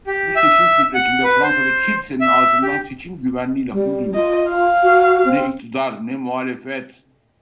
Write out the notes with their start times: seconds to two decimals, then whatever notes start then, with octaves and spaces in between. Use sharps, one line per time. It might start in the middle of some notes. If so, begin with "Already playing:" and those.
0.07 G4
0.36 E5
0.94 F#5
1.24 B4
1.43 C5
2.21 E5
2.63 G4
3.73 G3
4.15 F4 D#5
4.50 F5
4.83 F#4
5.25 C4